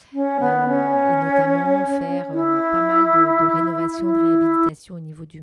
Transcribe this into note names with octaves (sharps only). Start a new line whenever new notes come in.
C#4
B3
C#4
E4
E4